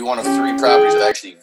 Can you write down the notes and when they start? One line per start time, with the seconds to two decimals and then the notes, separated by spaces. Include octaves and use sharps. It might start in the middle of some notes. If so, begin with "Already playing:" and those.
0.21 C#4 G4
0.63 G#4 G5